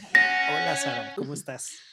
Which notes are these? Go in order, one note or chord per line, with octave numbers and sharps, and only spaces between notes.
C#4 F#5 A#6